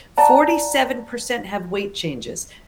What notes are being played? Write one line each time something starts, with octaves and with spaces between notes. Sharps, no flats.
D5 F#5 A5 A#5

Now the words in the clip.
47% have weight changes.